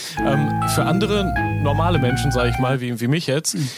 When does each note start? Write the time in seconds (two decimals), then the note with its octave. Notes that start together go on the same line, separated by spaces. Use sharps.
0.17 A1 A2 E3 G#5
0.33 G5
0.62 E5
0.77 B1 A2 E3 F5
1.36 G#1 G#2 E3 G#5
1.94 A#1 A#2 G5
2.10 F#5
2.39 F5
2.54 B2 G5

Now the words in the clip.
Ähm, für andere normale Menschen, sage ich mal, wie, wie mich jetzt, mhm.